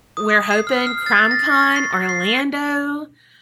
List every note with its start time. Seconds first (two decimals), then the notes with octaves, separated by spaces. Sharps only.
0.17 D#6
0.51 C7
0.67 F6
0.87 F6
1.06 A6
1.31 A#6
1.56 C#6
1.76 C7
2.09 C7